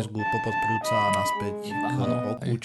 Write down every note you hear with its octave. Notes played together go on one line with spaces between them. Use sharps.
A5
A5
D#5 B5
G#3
D4 A5
B3 D#5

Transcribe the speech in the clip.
Z mozgu popod pľúca a naspäť k Áno, oku, hej.